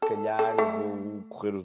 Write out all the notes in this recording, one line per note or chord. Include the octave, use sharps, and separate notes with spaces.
A4
A4
A3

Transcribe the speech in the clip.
calhar vou correr os